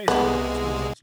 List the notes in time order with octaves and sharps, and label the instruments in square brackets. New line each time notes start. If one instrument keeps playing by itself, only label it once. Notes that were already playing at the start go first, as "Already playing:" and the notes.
[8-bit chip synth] C2 G#3 [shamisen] B3